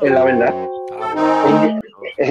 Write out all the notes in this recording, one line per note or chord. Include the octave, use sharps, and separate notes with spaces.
F#2 F#4 C5 G5
A4
D#3 C4 D#4
G#5
A3 D#5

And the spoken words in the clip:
es la verdad. Agua. Es,